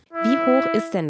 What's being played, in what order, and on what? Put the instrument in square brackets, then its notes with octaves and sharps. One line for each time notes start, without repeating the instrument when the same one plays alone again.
[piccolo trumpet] E4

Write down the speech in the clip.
Wie hoch ist denn